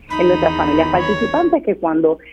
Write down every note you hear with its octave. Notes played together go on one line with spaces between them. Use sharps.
E2 D#3 E3 D#4 B5
C#5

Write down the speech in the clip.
en nuestras familias participantes que cuando